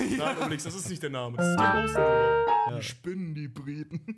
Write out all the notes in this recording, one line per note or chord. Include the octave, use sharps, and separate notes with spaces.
F3 F5
G#2 G3 A5 E6 G6
D2 A4
G4 A#4 D#5
A4 G#5 A#5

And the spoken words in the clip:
Nein, Obelix, das ist nicht der Name, das ist die Hausnummer. Die spinnen, die Briten.